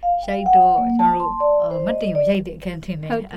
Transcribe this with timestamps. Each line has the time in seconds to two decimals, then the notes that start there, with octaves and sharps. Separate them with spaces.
0.03 F5
0.23 G5
0.46 F#5
0.78 A#3
0.99 A5
1.20 C6
1.40 D5
1.71 C5
1.87 D#5
2.15 D5